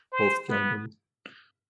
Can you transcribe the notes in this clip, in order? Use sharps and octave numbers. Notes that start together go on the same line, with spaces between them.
C5
B3